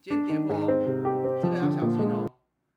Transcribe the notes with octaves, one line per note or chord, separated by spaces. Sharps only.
D4
D#3
G#2
C4
C3
G4
C4
F3
D3
A#2
G#3